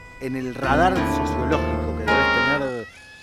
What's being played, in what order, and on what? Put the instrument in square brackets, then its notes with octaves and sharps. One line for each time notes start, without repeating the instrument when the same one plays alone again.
[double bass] B1 C4 [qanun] F4 D#5 F#5
[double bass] D#2 [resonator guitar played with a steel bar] A2 D3 A3
[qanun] F3 A4
[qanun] G#3 C4 C#4 [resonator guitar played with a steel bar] G#4 [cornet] A#4